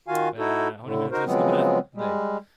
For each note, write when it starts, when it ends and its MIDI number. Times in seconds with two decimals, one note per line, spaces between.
0.08 0.29 51
0.08 0.29 65
0.08 0.29 66
0.08 0.29 77
0.08 0.29 80
0.39 0.68 63
0.39 0.68 64
0.39 0.68 66
0.39 0.68 69
0.84 1.07 45
0.84 1.07 50
1.12 1.24 63
1.12 1.24 66
1.12 1.24 70
1.12 1.24 72
1.26 1.79 49
1.26 1.79 53
1.26 1.79 54
1.26 1.79 56
1.26 1.79 59
1.26 1.79 60
1.95 2.37 55
1.95 2.37 56